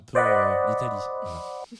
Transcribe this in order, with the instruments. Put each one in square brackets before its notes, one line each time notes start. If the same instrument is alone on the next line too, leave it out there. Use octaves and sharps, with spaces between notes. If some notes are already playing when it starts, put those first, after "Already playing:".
[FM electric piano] C5 D5 D#5 F#5 B5